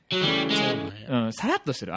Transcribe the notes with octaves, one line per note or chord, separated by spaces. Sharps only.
F#3
C#3 E3 G3 A3 C#4
G#3